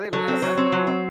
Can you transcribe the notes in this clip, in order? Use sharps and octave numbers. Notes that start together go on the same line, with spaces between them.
F#3 A4
C4 A4
F#3 C#5
C4
F#3
C4 C#5